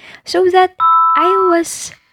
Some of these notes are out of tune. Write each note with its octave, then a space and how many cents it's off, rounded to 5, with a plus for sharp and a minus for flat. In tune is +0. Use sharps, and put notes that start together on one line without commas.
B5 +25 E6 +0